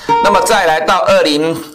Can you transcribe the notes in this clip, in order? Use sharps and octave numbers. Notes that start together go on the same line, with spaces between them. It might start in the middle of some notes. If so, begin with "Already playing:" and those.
A#4